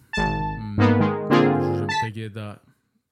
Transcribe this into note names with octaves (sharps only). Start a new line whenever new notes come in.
G#1 A5
G#2 A#3 B3
D#3 G#3
D3 A#3 C4 F4 G#4
A5 B6